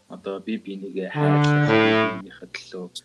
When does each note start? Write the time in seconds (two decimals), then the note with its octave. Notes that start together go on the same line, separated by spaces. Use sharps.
1.15 D3
1.67 A2